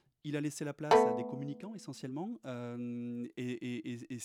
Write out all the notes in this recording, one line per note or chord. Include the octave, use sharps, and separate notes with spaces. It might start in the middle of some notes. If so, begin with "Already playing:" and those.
A3 B3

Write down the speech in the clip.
il a laissé la place à des communicants essentiellement euh, et,